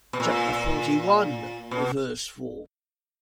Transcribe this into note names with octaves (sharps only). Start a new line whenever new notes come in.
B2
A#2
B2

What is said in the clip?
chapter 41, verse 4.